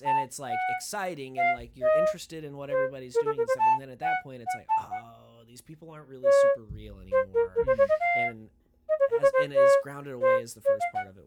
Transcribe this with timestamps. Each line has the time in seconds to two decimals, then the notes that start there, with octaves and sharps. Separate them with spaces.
0.05 A5
0.49 F#5
1.37 F5
1.82 D#5
2.70 C5
3.14 A#4
3.25 A4
3.37 A#4
3.47 C5
3.58 A5
4.03 F#5
4.46 F#5
4.69 A5
4.91 F#5
6.24 C#5
7.12 C5
7.34 A#4
7.55 A#4
7.67 C5
7.78 C#5
7.89 D#5
8.00 F5
8.89 D#5
8.99 C#5
9.11 A#4
9.22 C#5
9.33 C5
9.55 C#5
10.21 C5
10.65 C#5
10.80 F5
10.95 F#5